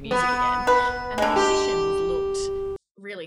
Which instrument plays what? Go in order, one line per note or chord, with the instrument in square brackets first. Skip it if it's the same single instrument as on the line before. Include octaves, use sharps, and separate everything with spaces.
[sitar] B3
[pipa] B4
D3 G#3
[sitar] G4